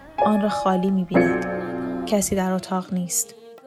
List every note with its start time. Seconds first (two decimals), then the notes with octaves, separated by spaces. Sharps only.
0.18 D5 G#5
1.14 B1 C4 F4 D5 G#6 C#7